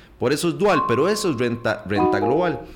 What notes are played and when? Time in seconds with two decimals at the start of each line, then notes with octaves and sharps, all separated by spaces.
0.71 C6 C#6
1.96 D#4 F#4 D#5 F#5 B5
2.21 A#4 F5 G#5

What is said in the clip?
por eso es dual, pero eso es renta, renta global.